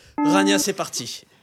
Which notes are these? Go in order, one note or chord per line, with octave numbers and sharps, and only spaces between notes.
D4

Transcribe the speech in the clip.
Rania, c'est parti.